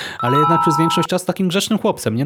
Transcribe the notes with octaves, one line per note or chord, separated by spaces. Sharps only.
E6
B5
E6
G#5
A#5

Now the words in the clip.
ale jednak przez większość czasu takim grzecznym chłopcem, nie?